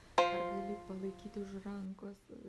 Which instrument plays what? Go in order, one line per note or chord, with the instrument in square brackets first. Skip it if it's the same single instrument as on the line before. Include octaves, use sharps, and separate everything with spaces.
[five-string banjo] F3 F4 C5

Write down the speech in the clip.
ar gali palaikyti už rankos,